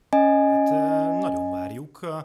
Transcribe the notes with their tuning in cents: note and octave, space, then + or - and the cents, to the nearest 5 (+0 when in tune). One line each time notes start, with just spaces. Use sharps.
C#4 +0 D#5 +0 G#5 +0